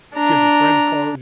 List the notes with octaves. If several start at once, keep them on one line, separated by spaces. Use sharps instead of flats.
D4 A#5